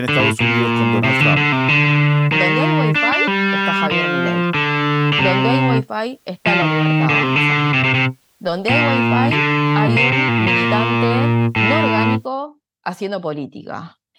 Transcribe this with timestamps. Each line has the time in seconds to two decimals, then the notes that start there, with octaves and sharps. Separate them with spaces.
0.09 D3
0.19 A2
0.40 A#2
1.04 C3
1.20 D3
1.37 D3
1.52 C3
1.68 D3
2.32 D#3
2.95 D4
3.12 D4
3.27 G3
3.91 F3
4.54 D3
5.12 D3
5.19 C3
6.47 F3
6.62 D#3
7.09 D3
7.23 C3
7.36 D3
7.74 C3
7.84 C3
7.94 C3
8.69 A#2
9.32 D3
9.87 A#2
9.96 C3
10.13 C3
10.28 A#2
10.38 A2
10.47 A#2
11.56 A2